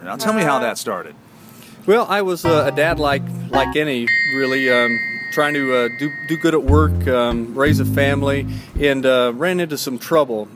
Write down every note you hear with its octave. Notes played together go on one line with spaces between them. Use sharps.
A3
A2 D3 B3 D#4 G4
C#3
A#1 C#3 D4
B2 F3
B1 C4 F#4 G#5 A#5
A#6 C7
F2
F4
G#1
C4